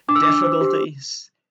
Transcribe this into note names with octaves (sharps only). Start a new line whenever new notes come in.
D4 D6
E6
D4 D6
C5
G4